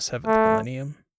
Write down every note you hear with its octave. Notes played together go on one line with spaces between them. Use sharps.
A3